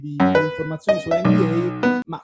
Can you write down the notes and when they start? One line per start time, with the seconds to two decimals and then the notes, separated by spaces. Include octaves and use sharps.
0.20 F#2
0.35 B4
0.89 D#5
1.11 E5
1.25 B1
1.83 B3